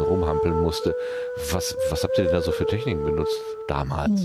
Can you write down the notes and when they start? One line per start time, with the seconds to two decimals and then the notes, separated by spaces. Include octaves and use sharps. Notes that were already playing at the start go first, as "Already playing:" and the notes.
Already playing: A4
0.81 B4
1.76 C5
1.92 B4
2.08 C5
2.24 C5
2.36 B4
2.48 A#4
2.60 A4